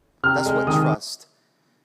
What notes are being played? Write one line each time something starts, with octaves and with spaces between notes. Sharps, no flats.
C3 F6
G#3
D#3 D#6